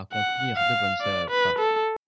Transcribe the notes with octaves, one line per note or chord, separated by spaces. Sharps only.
F#5
F5
D5
B4
A4